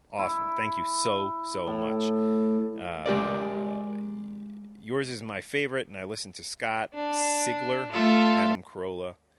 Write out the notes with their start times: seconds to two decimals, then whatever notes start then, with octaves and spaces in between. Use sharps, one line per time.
0.19 E4
1.67 A2
3.06 G#3 G4 A#4 D5
6.94 D4
7.92 A3 F4 A4 E5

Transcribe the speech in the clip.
Awesome. Thank you so, so much. Uh, yours is my favorite, and I listen to Scott Sigler, Adam Carolla,